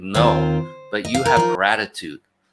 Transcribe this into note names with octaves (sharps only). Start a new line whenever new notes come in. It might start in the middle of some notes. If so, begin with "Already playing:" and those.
D#2 D#3 C4 F4 C5
D#5
F5
A#4
F3 D#4